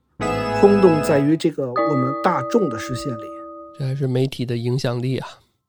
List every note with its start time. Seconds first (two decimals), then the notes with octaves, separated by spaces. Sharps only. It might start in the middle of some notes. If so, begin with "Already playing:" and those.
0.19 A1 G#2 B3 G#4 E5 E7
1.76 E4 D5 D#6